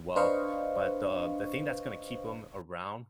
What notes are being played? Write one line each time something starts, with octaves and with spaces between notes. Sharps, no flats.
D4 B4 C5 D#5 F5 C#6